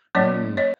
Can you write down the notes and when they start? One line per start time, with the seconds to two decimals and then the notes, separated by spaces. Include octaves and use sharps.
0.15 F#3 A#3 C#4 C#5 D#5
0.57 C#5 D#5